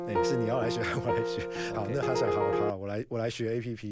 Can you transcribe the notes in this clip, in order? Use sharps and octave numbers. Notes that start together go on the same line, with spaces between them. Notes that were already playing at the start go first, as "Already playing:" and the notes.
Already playing: F3
F3 A#4
F3
F3 A#4
F3
F3 G#4
A#4
G#4
A#4
F3 G#4